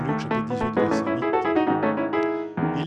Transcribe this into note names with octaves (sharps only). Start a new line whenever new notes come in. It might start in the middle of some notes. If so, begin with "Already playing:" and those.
Already playing: D#2 D#3
A3
A3
B3
A3
G#2 E3 G#3 B3
A3 C#4
C#4 E4
E4 G#4
F#4 A4
E4 G#4
D#4 F#4
G#2 D#3 D#4 F#4
A3 C#4
C#4 E4
E4 G#4
E2
D#3